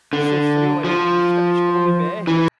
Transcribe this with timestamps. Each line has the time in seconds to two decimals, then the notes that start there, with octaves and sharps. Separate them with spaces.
0.13 D3
0.84 F3
2.27 E3